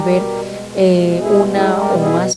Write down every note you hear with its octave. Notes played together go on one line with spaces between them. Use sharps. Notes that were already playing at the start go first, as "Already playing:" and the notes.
Already playing: G3 G4 A#4
B2
G#3
B2
G#3 E4 G#4
G3 E4 G#4
G4 A#4
B2
E4 G#4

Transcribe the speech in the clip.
ver eh, una o más